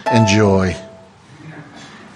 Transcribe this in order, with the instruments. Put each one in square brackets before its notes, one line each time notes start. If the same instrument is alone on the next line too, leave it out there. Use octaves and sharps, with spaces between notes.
[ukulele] E5 A5